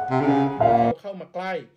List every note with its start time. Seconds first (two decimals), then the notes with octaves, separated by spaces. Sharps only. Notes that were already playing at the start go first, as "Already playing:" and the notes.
Already playing: F#5
0.10 C3
0.20 D3
0.26 C#3
0.60 A#2 F5